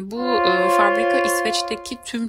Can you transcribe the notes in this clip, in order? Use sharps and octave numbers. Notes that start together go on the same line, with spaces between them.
F4 C5 C#5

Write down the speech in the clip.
bu e, fabrika İsveç'teki tüm